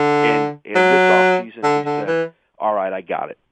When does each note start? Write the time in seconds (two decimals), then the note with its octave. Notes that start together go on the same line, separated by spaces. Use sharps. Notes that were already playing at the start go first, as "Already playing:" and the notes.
Already playing: D3
0.75 F#3
1.63 D3
1.86 D3
2.07 E3